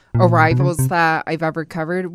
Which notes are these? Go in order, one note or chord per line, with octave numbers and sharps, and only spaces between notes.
A#2
B2
C#3
C3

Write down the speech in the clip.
arrivals that I've ever covered.